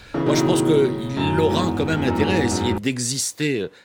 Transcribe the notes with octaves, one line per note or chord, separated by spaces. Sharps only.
C#3 E3
B2 D#3
A2 C#3
F#2 A2
E2 G#2
E2
F#2
E2 G#2
F#2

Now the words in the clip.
Moi, je pense qu'il aura quand même intérêt à essayer d'exister